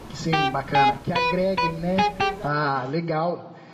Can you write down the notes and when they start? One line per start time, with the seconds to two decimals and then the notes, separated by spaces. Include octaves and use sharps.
0.33 G4
0.75 G#4
1.16 B4
1.58 B4
1.99 G#4
2.20 G4